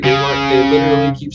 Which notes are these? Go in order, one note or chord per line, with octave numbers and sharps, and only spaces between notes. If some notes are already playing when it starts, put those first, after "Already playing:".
C#3